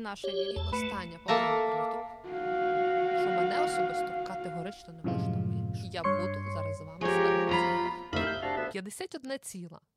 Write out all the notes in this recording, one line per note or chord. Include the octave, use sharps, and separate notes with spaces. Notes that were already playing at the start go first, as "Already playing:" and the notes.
G4 C#5
E2 A5
A3 B4
A#3 A4 E5 A#5
F#4 F5
F#2 A2 C3 F3 G#3 F4
G2 C#5 C6 C#7
F3 G#3 G4 A#4 C#5
F#3 F4 A#5 B5
C2 F2 A3 D#4 E5 F5 B5
G6
C3 D4 F#4 F5 A5
D2 B3 E5